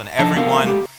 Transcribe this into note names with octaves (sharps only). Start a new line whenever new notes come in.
F3 D4 D#4 A4 A5
B3 F#4 A4 A#4 F5
G#3 G4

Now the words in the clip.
And every one